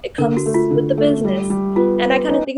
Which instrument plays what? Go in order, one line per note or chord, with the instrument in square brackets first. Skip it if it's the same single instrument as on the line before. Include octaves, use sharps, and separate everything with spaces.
[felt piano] D3 [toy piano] A#4
[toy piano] F#4
[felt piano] A3
[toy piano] F4
[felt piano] D3
A3
G3
G3
[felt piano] B3 [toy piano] F4
[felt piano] B3
D#4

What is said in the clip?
it comes with the business. And I kind of think